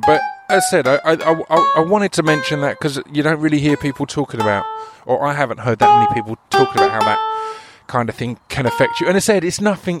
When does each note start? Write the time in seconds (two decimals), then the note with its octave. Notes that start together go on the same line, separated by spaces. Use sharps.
0.03 G#5
0.14 G5
0.50 F#5
0.85 F5
1.21 C#5
1.57 C#5
2.27 C5
3.69 B4
4.40 A4
5.82 G#4
6.54 G4
6.77 G4
7.01 A4
8.67 A#4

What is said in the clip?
But as I said, I I, I, I wanted to mention that because you don't really hear people talking about, or I haven't heard that many people talking about how that kind of thing can affect you. And I said, it's nothing.